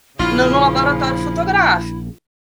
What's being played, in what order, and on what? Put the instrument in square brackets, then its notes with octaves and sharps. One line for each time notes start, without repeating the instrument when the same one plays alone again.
[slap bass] A#1 [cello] C#3 F3 [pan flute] E4 [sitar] F4